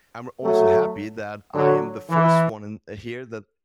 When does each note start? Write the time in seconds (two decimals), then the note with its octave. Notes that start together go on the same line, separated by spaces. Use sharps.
0.42 F#3 A3
1.54 D3 F#3
2.10 E3